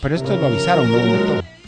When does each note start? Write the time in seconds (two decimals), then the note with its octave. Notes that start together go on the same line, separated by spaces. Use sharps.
0.16 C3
0.25 C#3 A#4
0.49 F3
0.72 F3
0.96 F#3
1.14 G#3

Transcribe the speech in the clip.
Pero esto lo avisaron, no Moto.